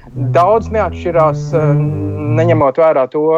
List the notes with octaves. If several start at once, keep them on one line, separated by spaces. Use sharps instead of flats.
B2
E2
D3
D3
G2
A#2